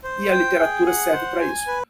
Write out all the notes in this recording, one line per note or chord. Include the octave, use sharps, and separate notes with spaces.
C5
G5
G#4
F#5
C5
G#5
B4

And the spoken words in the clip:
E a literatura serve para isso